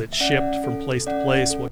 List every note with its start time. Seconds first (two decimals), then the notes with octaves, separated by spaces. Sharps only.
0.13 E5
0.20 C#4 D5 F#5
0.64 A4
1.07 C#4 D5 F#5
1.50 A4